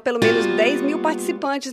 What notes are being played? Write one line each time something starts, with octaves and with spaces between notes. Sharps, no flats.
G3 A#3 B3 F4 F#4